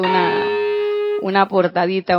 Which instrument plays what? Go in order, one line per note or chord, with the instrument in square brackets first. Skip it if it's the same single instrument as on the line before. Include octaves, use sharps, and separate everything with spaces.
[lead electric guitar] G#4 A#5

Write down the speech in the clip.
una, una portadita,